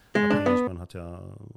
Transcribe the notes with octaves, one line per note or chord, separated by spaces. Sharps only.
G#3
D4
B3